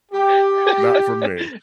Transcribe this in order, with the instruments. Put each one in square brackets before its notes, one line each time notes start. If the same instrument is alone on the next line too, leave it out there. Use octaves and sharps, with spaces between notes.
[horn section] G4